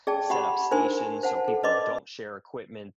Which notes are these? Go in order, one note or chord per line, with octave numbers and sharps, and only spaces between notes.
G#4 D5 G5 A5
G4 F#5 B5 C6
D4 D#4 A#4 C5 G#5 C6
C5 F#5 A5
A4
B4 D5 D#5 C6 D6